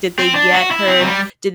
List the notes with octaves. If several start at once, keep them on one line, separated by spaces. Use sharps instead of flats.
C4
D4
F#4
E4
C4
F#3
G3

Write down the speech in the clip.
did they get her did